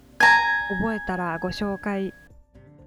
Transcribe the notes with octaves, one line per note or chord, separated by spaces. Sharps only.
G#5 A#5 G#6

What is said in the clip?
覚えたらご紹介